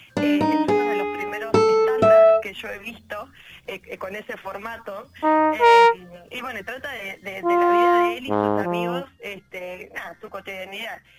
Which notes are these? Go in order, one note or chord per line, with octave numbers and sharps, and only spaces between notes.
D4
D#4
G#4
A4
E5
D#4
A#4
F4
G#2
F3